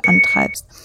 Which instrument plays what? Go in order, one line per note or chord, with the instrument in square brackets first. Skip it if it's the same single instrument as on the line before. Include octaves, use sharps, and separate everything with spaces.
[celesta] C#7